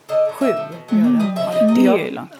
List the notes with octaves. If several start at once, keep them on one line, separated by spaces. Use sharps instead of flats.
D3 D#5
F#3 A3
A#2 E5
F3 A3
B2
F#3 A3
A#2
G3 D#5
B2 E5
G3 D#5
C3 D#5
E3 G3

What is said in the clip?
7. Gör den. Ja, det är ju långt.